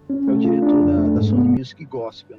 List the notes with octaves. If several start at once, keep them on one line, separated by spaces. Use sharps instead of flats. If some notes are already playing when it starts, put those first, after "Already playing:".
C#4
A3
F4
D4
F2
A3
G#2
B3